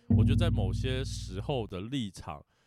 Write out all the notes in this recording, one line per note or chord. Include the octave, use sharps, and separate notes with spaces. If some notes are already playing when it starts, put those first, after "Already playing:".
A#1 G2 A#3